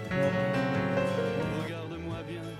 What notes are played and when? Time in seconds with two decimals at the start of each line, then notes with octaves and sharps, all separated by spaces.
0.10 C#3 F#3
0.32 C#3 F#3
0.54 C4
0.75 F#3
0.97 C5
1.18 A#3
1.32 C#3
1.40 D#3 A#3